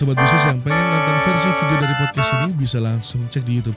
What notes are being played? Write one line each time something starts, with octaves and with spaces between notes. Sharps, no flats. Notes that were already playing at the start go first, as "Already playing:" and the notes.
A3 B3 D5 G5 C6
C#4 A4 D5 C#6
F5 A5 E6 F#6
A3 C#6 E6 F6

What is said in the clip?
sobat bisnis yang pengen nonton versi video dari podcast ini bisa langsung cek di YouTube